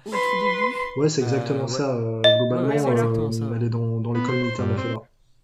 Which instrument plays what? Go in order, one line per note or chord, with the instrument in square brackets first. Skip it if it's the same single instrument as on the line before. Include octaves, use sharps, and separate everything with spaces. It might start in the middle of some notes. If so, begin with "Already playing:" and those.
[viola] B4 C6
[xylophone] D#5
[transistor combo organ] B3
C5
C5
G2
C4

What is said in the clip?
Au tout début. Ouais, c'est Euh, exactement ouais. ça. euh, globalement, Ouais, euh, exactement ça, elle est dans, dans l'école militaire de la Fedra.